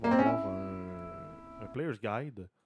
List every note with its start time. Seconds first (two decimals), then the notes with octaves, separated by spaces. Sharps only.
0.04 A#3
0.11 C4
0.19 C#4
0.26 E4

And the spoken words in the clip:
va avoir un, un Player's Guide,